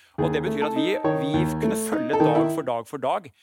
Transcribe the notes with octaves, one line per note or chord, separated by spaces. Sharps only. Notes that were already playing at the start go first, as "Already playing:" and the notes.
D#2 G#4
A3
A4
D#4
D#3 C#5
D#2
A3
D#4
A4
D#3
E4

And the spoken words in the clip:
Og Det betyr at vi, vi kunne følge dag for dag for dag.